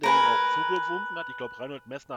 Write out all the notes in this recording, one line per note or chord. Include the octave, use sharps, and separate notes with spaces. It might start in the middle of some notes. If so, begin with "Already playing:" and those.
A#4 B4 G#5